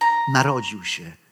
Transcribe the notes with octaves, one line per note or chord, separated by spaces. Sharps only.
A#5